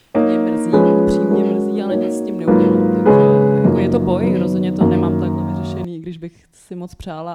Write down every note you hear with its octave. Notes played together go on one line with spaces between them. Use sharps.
A#3 D#4 A#4 C#5
F3 G#3 C#4 G#4 B4
G#3 C#4 F#4 A#4
A#3 D#4 F#4 C#5
G#2 F#3 A#3 F4 B4
C#3 G#3 C#4 G#4 B4
F#2 F3 A#3 D#4
D#3 F#3 B3 D#4
F#2 D#3 A#3